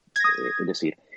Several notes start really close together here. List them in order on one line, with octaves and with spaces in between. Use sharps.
G#6 A#6 D#6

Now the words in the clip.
Eh, es decir,